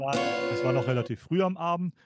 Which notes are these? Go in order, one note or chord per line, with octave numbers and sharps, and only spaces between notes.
B3 F4 C#5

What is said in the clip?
waren es war noch relativ früh am Abend.